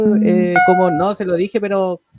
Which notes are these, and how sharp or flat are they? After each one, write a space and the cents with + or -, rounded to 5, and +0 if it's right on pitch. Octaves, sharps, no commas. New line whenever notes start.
G#3 +40
F#5 -30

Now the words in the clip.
eh, como no se lo dije, pero